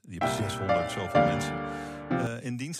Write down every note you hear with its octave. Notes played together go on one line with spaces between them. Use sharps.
C2 A#2 G3 A#3 E5 G5
D5 F5
D2 D3 G3 A#3 D5 F5
C3 F3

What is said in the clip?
Die hebben 600 zoveel mensen uh, in dienst.